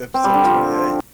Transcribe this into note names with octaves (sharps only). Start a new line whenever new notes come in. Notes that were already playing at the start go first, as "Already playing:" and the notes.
C4
G3
D3
F3